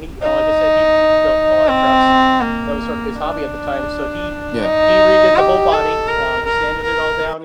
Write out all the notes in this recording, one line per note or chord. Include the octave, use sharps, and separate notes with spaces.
D#4
C4
A#3
D4
D#4
G4
A4
A#4
A#4
A#4